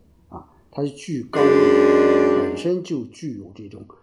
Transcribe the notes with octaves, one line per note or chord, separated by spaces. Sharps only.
F#2 G#3 D4 D5